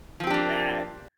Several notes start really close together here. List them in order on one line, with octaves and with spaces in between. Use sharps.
F3 C4 G4 D4 A#3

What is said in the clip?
that